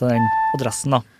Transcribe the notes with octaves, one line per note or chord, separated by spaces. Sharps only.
A5